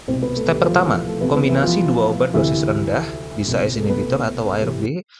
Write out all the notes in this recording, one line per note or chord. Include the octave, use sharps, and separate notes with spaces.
C2 B2 C4 C5
B3 B4
A3 A4
G3 G4
F3 F4
E3 E4
A3 A4
C2 C3 E3 B3 B4
B3 B4
E3 E4
F3 F4
D2 C3 E3 E4
C2 B2
A3 A4
B3 B4
C2 C3 E3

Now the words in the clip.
Step pertama, kombinasi dua obat dosis rendah, bisa ACE inhibitor atau ARB,